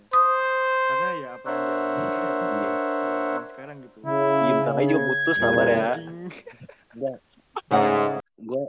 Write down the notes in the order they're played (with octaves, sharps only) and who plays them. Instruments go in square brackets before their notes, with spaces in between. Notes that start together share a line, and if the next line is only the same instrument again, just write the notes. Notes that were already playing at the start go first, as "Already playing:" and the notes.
[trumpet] C5 [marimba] D#6
[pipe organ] D4 A#4 C5 C#5 E5 F#5
[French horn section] C#3 [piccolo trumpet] E4
[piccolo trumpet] G#6
[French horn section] E2 A#2 G3
[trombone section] G#2 [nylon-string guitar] C#3 A3 F#5